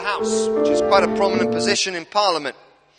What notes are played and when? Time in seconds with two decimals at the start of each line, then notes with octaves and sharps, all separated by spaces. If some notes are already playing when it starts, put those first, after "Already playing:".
Already playing: G4 A#4
0.19 A3
0.56 D4
0.68 F4
0.81 G4
0.94 A3 F4 A4
1.33 A#2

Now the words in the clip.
House, which is quite a prominent position in Parliament.